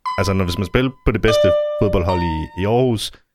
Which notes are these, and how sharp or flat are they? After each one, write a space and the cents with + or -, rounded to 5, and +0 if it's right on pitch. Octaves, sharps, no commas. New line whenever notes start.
B5 +30
D5 +20
A#5 -30